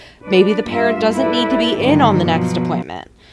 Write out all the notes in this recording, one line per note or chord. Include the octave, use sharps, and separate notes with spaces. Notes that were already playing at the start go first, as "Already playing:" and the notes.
D4 B4 D5
G2 A#3 F4 E5
E4 A4 B4 D5 E5
G2 D3 D#3 F#3 A#3 D4
B2 F3 F#3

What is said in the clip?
Maybe the parent doesn't need to be in on the next appointment.